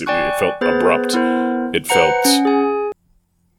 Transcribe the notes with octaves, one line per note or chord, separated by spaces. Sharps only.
D5 G5 G#5 C#6 F#6
B3 G#4 B4 C5 B5 A6
B3 E4 A#4 C5
B4 C5 F#5 A#5 C#7
C#4 F#5
G#4 G#5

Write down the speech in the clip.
It, it felt abrupt. It felt